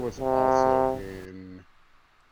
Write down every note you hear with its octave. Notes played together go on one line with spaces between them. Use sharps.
C3